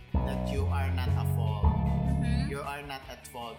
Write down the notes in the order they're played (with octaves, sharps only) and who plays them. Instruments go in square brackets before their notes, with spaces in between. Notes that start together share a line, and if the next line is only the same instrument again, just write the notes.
[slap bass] B1
F2
F#2 C#3
D1 C#2 F3 A3